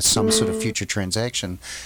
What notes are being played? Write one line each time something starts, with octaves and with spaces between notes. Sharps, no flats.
A3